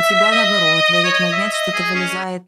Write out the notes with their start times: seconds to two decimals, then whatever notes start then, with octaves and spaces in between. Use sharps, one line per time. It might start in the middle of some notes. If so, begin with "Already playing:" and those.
Already playing: E5
0.32 D#5
1.04 C#5
1.13 D#5
1.33 E5
1.53 D#5
1.74 G#4
1.95 C#4